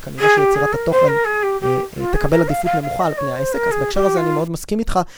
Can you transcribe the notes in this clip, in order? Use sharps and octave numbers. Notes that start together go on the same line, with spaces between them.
G#4
G4
G#4
A#4
C5
A#4
G#4
G4
G4
F4
G#4
A#4
F5
F5
F5
D#5
C#5
C5
A#4
G#4
G4
F4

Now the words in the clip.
כנראה שיצירת התוכן אה, אה, תקבל עדיפות נמוכה על פני העסק, אז בהקשר הזה אני מאוד מסכים איתך